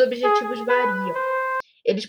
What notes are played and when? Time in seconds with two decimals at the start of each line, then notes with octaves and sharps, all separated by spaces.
0.24 G#4
0.69 B4
1.16 C5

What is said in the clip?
objetivos variam. Eles